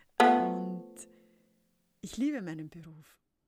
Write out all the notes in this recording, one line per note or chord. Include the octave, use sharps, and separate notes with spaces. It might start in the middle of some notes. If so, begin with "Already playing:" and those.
F3 A3 B3